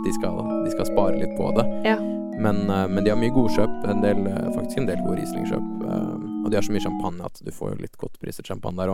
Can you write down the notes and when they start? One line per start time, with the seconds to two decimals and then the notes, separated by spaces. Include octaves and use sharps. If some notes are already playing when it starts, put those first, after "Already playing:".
Already playing: A3 E4 C#6
0.10 G#5
0.20 A3
0.30 D#5
0.46 D#5
0.50 E4 D5
0.71 C#5
0.80 G#3
0.90 B4
1.11 G#3 C#5
1.31 D5
1.42 G#3
1.51 D#5
1.71 E4 D#5
2.02 B3
2.33 F#3
2.62 F#3
2.92 D#4 D#5
3.13 A5
3.23 A#3
3.34 A#5
3.54 F#4 B5
3.64 F5
3.74 F#5
3.84 A#3
3.94 F#5
4.14 G3 D5
4.44 B3 D#5
4.75 F#3 E5
4.90 E5
4.95 F5
5.06 E4
5.15 F#5
5.36 A3
5.66 A3
5.96 D#4
6.27 D#4
6.57 G3
6.77 G#5
6.87 G3 F#5